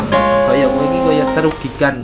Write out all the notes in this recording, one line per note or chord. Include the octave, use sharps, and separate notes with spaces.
G#3 F4 C#5
C4
A#4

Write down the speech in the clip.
kaya kowe iki kaya terugikan.